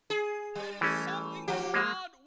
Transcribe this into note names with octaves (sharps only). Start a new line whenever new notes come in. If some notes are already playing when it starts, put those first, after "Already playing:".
G#4
G3
E3 A3 C#4
F3 G4
G#3 A#3